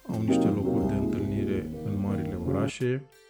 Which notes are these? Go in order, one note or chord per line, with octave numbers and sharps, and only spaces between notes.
F2
C3 F#3 A#3 D#4
F2
C3 F#3 A#3 D#4
C2
A#2 G#3 D#4
C2
A#2 G#3 D#4
D#2
D#3 A#3
D#2
D#3 A#3
D#2
C#3 F#3 C#4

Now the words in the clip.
au niște locuri de întâlnire în marile orașe,